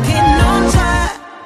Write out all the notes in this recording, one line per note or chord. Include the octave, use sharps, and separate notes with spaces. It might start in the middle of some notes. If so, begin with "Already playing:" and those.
F3 A#3 C#4 G#5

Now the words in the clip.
che non c'è.